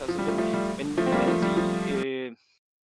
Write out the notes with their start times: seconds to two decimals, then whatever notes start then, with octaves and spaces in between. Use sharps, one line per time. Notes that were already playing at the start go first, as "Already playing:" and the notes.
0.08 F3
0.19 G3
0.28 F3 A3
0.38 F3 A3
0.54 G3
0.97 F3 A3
1.06 C4
1.12 G3 A#3
1.27 F3 A3
1.42 G3
1.57 F3